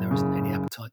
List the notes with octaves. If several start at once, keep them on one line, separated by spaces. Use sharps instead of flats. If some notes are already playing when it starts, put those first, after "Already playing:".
Already playing: F#1 F#3
C#3